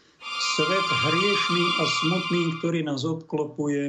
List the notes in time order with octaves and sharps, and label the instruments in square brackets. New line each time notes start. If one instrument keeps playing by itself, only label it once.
[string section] C6 D6 D#6 F6